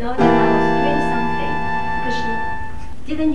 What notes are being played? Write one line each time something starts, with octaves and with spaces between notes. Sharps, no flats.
E3 A#3 G4 A5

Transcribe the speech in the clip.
know that I was doing something because she didn't